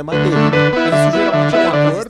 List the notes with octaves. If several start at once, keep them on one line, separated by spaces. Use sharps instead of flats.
D2 B4
D3 A3
D3 B4
B3 E4
D3 E5
B3 E4
D3 E5
B3 E4 E5
D3 D5